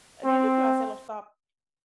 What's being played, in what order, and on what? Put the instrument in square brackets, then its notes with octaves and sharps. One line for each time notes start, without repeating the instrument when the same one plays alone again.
[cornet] C4